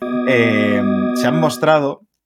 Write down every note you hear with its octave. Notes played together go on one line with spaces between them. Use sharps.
B3 F#4 D#5 D6 D#6 G#6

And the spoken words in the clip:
se han mostrado